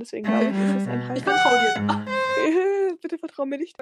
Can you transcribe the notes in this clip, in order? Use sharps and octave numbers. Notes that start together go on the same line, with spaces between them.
A3
G3
B2
F#5
G#2
C5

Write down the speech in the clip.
Deswegen glaube Okay. ich, ist es Enhypen. Ich vertraue dir da. Bitte vertrau mir nicht.